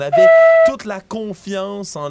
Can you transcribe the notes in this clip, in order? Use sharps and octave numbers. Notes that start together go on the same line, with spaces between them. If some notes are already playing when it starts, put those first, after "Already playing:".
F5
E5